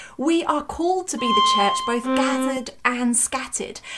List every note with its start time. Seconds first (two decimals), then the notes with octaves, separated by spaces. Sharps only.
1.22 C6
2.05 C4